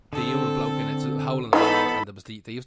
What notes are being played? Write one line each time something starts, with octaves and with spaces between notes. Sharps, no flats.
D3 C4 A4
E3 B3 D#4 A4 C#5 B5